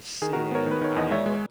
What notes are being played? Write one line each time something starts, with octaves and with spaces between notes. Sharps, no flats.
D#3 G#4
F#4 A#4
D#3
B3 A#4 C#5
D#3 B4
D#3 C#5
E2 D#5
G#3 C#5 E5
G#3